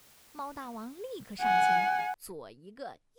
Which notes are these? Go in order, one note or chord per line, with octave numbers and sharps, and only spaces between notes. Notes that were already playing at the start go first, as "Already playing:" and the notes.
F#5 G#5